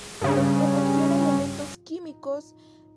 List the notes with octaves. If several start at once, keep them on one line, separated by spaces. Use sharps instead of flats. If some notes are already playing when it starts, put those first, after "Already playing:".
G2 C#3